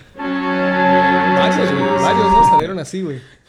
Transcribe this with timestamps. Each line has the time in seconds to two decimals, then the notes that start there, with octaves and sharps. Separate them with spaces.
0.19 F#3 C#4 A5
1.81 G4 A#5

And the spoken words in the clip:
Ah, Eh, varios, güey. Varios, ¿no? Salieron así, güey.